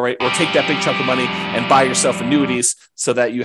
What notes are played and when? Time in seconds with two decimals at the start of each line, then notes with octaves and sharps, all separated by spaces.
0.20 F2 G3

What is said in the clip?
rate, or take that big chunk of money and buy yourself annuities so that you